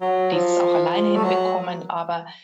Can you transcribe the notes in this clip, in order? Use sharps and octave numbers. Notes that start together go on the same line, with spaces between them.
F#3
F3
F3
A3
F#3